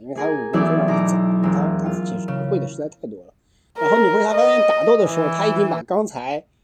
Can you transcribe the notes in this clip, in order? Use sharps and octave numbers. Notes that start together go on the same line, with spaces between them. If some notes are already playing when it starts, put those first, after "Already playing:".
A#3 G#4 A#4
E3 F#3 A3 B3 E4 D5
B1 A#5 D6
E1 A#4
F4
C#3
A#4
D#5
E3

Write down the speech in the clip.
因为他的武功非常的杂，因为他他父亲会的实在太多了。然后你会他发现打斗的时候，他已经把刚才